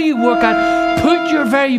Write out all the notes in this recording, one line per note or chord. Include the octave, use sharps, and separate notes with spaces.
E4 F5